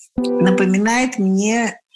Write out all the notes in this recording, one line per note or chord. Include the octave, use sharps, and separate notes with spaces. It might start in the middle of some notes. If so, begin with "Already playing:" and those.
F3 B3 G4 B4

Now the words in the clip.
напоминает мне